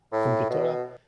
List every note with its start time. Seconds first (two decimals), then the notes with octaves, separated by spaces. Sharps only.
0.12 A2
0.50 B2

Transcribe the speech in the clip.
Ακόμη και τώρα